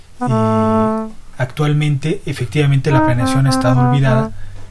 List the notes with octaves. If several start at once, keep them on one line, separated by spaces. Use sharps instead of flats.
B3
A3
D#4
C4
C4
C4
B3
A3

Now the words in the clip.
eh, actualmente, efectivamente la planeación ha estado olvidada,